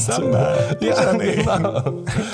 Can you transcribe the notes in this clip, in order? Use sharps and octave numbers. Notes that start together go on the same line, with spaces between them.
A#2 C5
C5
F3 D5
A#2 C5
F3
A2
F3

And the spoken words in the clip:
Samba de ja, Genau.